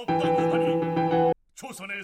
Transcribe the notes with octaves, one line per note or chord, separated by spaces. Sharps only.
E3 G5
E3
E3
E3
E3
E3
E3 G5
E3 F#5